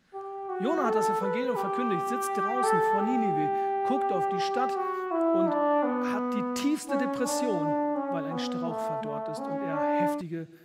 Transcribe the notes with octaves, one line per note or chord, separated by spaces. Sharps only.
G4
F#4
A4
B4
G4
A4
G4
F#4
E4
D4
B3
C#4
D4
D4
C#4
B3
A3
A3
C#4
D4